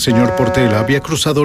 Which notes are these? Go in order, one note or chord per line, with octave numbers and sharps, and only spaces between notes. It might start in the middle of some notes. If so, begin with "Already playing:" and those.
F#3